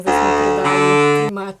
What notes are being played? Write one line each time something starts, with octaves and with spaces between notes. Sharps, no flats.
D2
D3